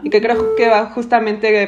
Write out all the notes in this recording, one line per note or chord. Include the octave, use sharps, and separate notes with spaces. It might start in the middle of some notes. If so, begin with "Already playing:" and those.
D4
G#4
A#3
A4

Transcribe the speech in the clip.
Y que creo que va justamente